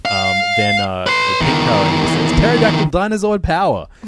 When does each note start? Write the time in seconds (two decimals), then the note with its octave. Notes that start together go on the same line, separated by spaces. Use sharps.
0.05 F5
1.06 B4 C6
1.40 E2 D#3